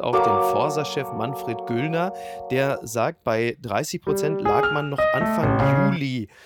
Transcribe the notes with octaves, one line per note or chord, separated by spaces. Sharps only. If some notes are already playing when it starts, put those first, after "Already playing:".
F#3 A#3 A4 D6
G3
G#4
F6
D#5
A3
A1
C#3